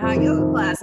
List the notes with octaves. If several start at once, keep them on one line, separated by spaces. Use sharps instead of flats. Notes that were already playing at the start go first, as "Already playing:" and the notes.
Already playing: F2 C3 G3
D#3
F2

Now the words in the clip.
hot yoga class.